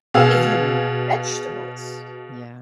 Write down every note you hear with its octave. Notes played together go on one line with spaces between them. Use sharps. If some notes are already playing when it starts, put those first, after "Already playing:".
B2 G#4 F5 E6